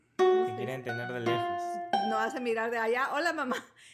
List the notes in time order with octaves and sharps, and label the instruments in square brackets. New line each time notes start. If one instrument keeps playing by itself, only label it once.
[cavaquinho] F#4
F#5
F4
G5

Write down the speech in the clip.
¿cómo Te se quieren dice? tener de lejos. no hace mirar de allá, hola mamá.